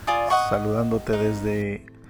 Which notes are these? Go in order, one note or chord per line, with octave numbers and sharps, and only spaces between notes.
F4 D5 G#5 D#6
D#5 F#5 C#6
D#4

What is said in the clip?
saludándote desde